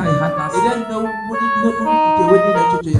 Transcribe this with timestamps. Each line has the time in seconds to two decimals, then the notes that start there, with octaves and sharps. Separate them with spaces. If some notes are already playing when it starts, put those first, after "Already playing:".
0.05 D5
0.36 C#5
0.53 A#4
0.71 E5
1.05 A5
1.33 C#5
1.68 C#5
1.85 D#4
2.27 D#5
2.54 A#4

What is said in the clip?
era ne mulikiti ewedde nakyo kyeya